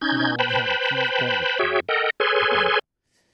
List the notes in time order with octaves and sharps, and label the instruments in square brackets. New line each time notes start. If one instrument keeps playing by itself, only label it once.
[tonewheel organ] C#4 D#4 G6 G#6
B4 C5 G5 A5 B5
F#4 G#4 C#5 E5 G5
A4 A#4 D#5 F#5 G5
G#4 A4 B4 C#5 G#5 C6